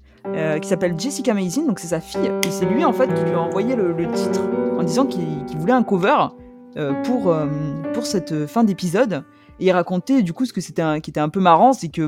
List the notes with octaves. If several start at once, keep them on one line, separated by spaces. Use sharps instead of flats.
G3
G3
F#3
E3
A#3
G3
F#3
G3
B3
C#4
D4